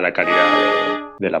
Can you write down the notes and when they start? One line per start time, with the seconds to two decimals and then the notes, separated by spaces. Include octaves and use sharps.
0.24 D4 G#4 D#5